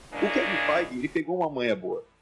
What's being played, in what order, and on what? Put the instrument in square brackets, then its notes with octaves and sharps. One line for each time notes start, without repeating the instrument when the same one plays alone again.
[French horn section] C#3 E3 G#3 A#3 D4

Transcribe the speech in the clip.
O Kevin Feige, ele pegou uma manha boa.